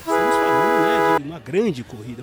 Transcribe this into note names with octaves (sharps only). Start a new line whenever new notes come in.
E4 G#4 B4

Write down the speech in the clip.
Estamos falando, né, de uma grande corrida.